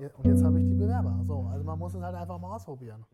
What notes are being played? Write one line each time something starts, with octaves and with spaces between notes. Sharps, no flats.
F#2 B3